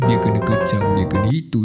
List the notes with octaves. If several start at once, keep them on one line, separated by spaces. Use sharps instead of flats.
F2 C3 F#3 A#4
C5
C#5
C5
F1 D#2 D#3 A#4
C5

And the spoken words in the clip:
Dia kena kecam dia kena itu